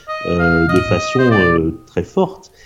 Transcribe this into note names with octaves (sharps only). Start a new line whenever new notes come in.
D#5
F5
D#5
C5
D5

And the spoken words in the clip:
euh, de façon euh, très forte.